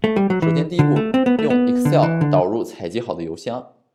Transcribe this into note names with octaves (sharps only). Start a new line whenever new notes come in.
A3
G3
F#3
E3
D3
A3
C4
B3
A3
B3
D3
E3
D3